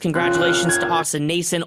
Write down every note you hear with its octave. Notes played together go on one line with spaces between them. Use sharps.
C#3 F3 C4 F#6
F#6
F6
G#6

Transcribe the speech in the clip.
Congratulations to Austin Nason.